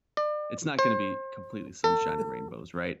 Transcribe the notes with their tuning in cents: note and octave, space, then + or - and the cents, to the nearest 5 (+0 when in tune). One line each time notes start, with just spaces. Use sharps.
D5 +35
C5 +30
A4 +35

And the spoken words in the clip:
it's not going to be completely sunshine and rainbows, right?